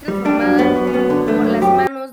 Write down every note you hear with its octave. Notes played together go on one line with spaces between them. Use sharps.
G3
G3 D4
F#2
F#2 B3
F#2
C#4
F#2 B3
D3
E3 A3
F#2
F#2 G4